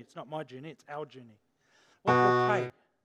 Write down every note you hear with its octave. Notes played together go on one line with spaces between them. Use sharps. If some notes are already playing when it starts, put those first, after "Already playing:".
B2 F#4